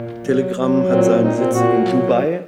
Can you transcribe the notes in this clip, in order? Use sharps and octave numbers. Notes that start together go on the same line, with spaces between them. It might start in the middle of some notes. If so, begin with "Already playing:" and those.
Already playing: A#2
F#3
F#3
A#2 C4
C4
A#2 D#4
C4
A#2 F#4
F#3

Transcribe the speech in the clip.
Telegram hat seinen Sitz in Dubai.